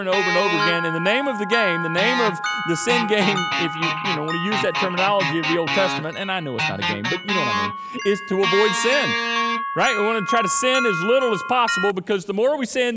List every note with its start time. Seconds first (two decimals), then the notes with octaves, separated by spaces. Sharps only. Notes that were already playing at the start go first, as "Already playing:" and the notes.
0.13 G#3 G#5
0.59 C6 F6 G#6
1.06 G#5
1.52 C6 F6 G#6
1.98 F3 G#5
2.44 D#6 F#6 C#7 F#7
2.90 F3 G#5
3.21 D#3
3.36 D#6 F#6 C#7 F#7
3.52 C#3
3.82 D#3 C6
4.05 C#3
4.28 D#6 A#6 F7
4.52 C3
4.75 C#3 C6
4.98 D#3
5.21 C#3 D#6 A#6 F7
5.44 C3
5.68 C#3 F#6
6.13 C#7 F#7
6.59 D#3 F#6
6.82 F3
7.05 F#3 C#7 F#7
7.29 G#3
7.52 C#6
7.97 G#6 C7 F7
8.43 A#3 C#6
8.89 G#6 C7 F7
9.36 C#6
9.82 F6 C7 D#7
10.29 C#6
10.74 F6 C7 D#7
11.21 C6
11.68 F6 A#6 D#7 F#7